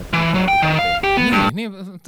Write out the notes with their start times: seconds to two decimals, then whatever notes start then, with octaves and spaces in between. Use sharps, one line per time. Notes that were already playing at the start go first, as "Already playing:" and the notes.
0.13 E3
0.34 F#3
0.48 G5
0.62 D#3
0.79 F5
1.04 G4
1.17 B3
1.32 G2